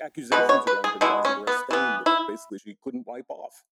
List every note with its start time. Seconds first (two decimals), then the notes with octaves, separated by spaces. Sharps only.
0.32 B2 G#3 B3 B4
0.49 C#5
0.67 B4
0.84 G#4
1.01 B2 G#3 B3 E4
1.25 C#4
1.47 B3
1.71 E3 B3
2.06 E4